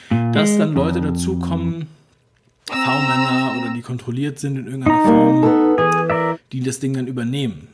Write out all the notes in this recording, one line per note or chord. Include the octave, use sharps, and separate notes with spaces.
A#2
G#3
F2
C4 A#5 E6
D#4 A#5
G3 A#3
B3 A4
E3 G#4
A#4 D5 E5